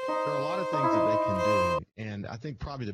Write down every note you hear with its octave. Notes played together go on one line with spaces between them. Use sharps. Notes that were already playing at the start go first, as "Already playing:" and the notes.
Already playing: C5
D#4
D#4
E4
D#4
C5